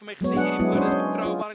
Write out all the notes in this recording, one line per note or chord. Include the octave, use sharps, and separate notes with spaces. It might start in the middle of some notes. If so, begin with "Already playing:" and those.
F#3 G#3 B3 C#5
B3 D4 G#4 F#5
F#3 G#3 B3 E4
G#3 C#4 D4 G#4 C5 C#5
C#4 C#5
F4